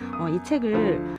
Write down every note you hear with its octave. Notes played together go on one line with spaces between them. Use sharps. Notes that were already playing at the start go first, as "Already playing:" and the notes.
Already playing: F#2 B3
D#6
D2 D3 F3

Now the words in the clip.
어, 이 책을